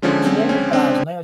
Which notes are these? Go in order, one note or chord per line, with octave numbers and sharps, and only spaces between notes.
D3 F3 G#3 C#4
C4
C#4
C4 D4